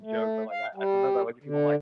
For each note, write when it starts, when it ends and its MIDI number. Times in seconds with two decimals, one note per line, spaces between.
0.03 0.44 57
0.51 0.66 77
0.75 1.22 55
1.44 1.75 50